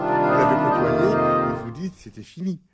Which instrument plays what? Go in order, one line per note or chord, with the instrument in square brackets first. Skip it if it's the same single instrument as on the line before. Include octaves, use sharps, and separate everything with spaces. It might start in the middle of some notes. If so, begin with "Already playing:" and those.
Already playing: [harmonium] C3 D#3 G3 D4 F4
A#4 D5
F5
C5 D#5
F2 C3 D#3 A#3 F4 D#5 G5
C5 D#5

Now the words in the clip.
Vous l'avez côtoyé, et vous dites c'était fini.